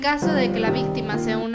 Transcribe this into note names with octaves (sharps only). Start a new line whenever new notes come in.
G1 G2 F3
C3 D#3 G3
D#3 A#3 F4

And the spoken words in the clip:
caso de que la víctima sea un